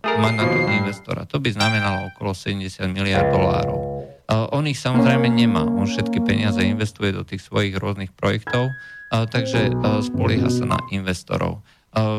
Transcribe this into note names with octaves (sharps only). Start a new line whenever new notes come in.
A3 G#4 A#4 D#6
C7
D#2 B2 F3
G2
G5
C#2
A#3 C#4
G#6
C4
B1
B3
G1
B2
C6